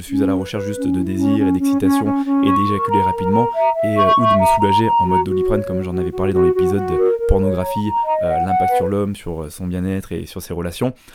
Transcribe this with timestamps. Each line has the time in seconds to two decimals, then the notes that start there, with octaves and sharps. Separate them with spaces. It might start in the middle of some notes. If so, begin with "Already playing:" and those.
0.09 C#4
0.31 B4
0.52 B4
0.74 C#4
0.96 E4
1.17 C#4
1.38 C#4
1.59 C#4
1.81 C#4
2.03 C#4
2.24 C#4
2.46 C#6
2.68 A#4
2.89 A#5
3.10 A#4
3.32 A#5
3.54 E5
3.74 E5
3.96 C#6
4.18 E5
4.40 A#5
4.60 A#5
4.82 A#5
5.03 F#4
5.25 F#4
5.47 C#5
5.68 F#4
5.89 F#4
6.11 F#4
6.33 F#4
6.54 F#4
6.75 F#4
6.97 A#4
7.19 A#4
7.40 C#5
7.61 A#5
7.83 A#5
8.04 D#5
8.26 F#5
8.47 F#5
8.69 B4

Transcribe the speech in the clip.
suis à la recherche juste de désir et d'excitation et d'éjaculer rapidement et euh, ou de me soulager en mode doliprane comme j'en avais parlé dans l'épisode de pornographie, l'impact sur l'homme, sur son bien-être et sur ses relations.